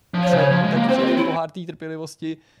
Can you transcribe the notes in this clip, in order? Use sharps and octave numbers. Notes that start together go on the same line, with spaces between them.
F3
C#5
C5
C#3 C#5
F3
G#3
A#3
C4 C5
G4
F4
E4